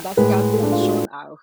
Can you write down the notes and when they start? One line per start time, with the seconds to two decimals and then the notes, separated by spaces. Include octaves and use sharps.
0.17 A2 G#3 B4
0.53 A4
0.63 D4
0.72 F4
0.81 F#4